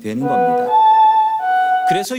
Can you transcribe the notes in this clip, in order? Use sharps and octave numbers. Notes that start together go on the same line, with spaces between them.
B3
A5
F#5